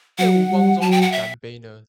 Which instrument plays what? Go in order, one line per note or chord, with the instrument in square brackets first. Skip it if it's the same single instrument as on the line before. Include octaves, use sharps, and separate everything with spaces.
[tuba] F#3 [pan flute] F#5
[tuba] G3
[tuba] F#3 [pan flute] A5
[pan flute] G5
F#5
E5